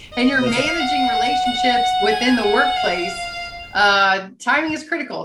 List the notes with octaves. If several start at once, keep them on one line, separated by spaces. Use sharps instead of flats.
D#5
F5
F#5
F#5
G#5
F#5
F5